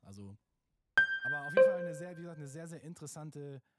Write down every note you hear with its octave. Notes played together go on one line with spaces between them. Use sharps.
G6
C5